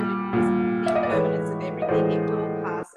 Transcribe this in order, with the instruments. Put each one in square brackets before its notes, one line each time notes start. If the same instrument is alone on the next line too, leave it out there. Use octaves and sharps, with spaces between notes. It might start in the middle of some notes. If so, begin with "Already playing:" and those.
Already playing: [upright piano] A#2 G3
A#2 G3
E5
D#5
D5
A2 E3 G#3 B4 C#5
D#5
A2 E3 G#3 C5 D5